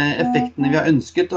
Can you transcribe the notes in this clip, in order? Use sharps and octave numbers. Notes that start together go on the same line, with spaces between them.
B3
C4